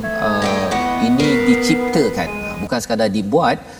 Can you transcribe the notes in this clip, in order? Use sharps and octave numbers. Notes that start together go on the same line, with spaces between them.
A3 G#6
D#5 F#5 G5
E2 B3 D#5 F#5 C#6
A#4 B4 C7
G#3 D#7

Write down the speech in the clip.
uh, ini diciptakan. Uh, bukan sekadar dibuat